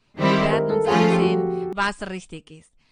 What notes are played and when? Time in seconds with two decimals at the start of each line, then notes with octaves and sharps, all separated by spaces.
0.18 D#3 G3 C4 E4 G4
0.53 A#4
0.70 A4
0.87 F3 A3 C#4 F4 G#4
0.99 A4
1.10 G4
1.22 F#4